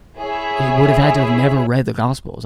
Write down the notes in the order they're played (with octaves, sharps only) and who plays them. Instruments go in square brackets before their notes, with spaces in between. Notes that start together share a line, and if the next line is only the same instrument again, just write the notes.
[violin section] E4 G#4 C#5 E5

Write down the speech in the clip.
he would have had to have never read the Gospels.